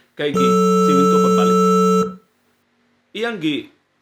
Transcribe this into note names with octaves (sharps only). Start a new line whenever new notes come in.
F#3 A4 E6